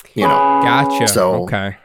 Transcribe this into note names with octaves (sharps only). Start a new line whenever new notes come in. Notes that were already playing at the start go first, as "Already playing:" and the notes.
C#4 G#4 B4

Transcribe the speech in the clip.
You know, Gotcha. So, okay.